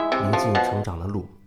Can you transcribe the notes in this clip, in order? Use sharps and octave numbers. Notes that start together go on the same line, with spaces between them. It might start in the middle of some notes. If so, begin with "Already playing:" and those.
Already playing: G#3 E4 E5
C3
F3
B2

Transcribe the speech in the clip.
灵性成长的路，